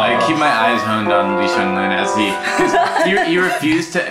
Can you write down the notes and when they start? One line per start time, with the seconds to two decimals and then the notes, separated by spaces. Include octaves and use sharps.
0.13 B3 C#5
0.45 C#5
0.60 B3
0.76 D#5
1.06 F3
1.29 F5
1.42 F5
1.53 B3 F#5
1.76 G5
1.99 G3 G5
2.30 F#5
2.47 G3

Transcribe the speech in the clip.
I keep my eyes honed on Li Shenglin as he, 'cause he he refused to